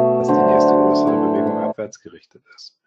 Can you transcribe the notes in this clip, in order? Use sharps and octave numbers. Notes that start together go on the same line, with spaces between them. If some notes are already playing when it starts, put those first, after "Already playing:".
Already playing: B2 A3 E5
D3 F#3 A3 C5
F#4
A2 E3 A3 E4
D4
E4